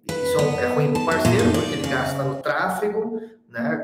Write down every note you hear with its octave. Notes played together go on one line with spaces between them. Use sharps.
B4
B3
A5
F#3
A#2
D#4
D5
C#3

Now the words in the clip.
isso é, é ruim para o parceiro, porque ele gasta no tráfego, né?